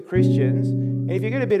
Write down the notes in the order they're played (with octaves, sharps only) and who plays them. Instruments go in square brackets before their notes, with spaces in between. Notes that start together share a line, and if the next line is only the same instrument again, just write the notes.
[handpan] B2 G3 C#4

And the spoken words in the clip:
Christians and if you've got a bit